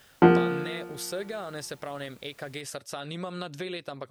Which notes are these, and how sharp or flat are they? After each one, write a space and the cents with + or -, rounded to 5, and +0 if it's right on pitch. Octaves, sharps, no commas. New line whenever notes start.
F3 +0 A#3 +0 F#5 +0